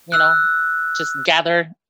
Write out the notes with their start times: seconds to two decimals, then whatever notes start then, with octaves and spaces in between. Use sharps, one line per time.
0.12 E6 F#6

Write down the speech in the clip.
you know just gather